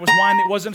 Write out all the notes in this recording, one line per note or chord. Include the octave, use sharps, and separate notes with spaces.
A#5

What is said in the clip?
was wine that wasn't